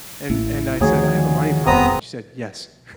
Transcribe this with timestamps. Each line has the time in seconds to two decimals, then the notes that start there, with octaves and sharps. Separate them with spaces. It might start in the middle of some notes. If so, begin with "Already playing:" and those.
0.30 A1 A#3 E4
0.81 D#2 D3 D#3 F3 F#3 A3 A#3 G#4
1.67 D#1 F2 B3 C4 A#5 D#6